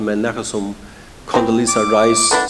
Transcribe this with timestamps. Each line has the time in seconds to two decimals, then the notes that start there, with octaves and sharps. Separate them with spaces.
1.34 D#3 E3 C4
1.68 D6
2.31 A3 B3 D4 E4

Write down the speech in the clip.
men noe som Condoleezza Rice